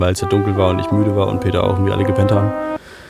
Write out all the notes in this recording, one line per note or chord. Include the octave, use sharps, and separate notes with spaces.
G4
E4
C4
B3
B3
C4
D#4